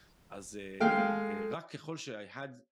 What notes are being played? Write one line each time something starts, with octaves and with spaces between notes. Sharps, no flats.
G#3 A4 F5 G5